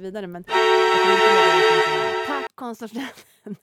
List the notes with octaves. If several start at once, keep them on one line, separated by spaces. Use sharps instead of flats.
F#4 A4 E5 G5 A#5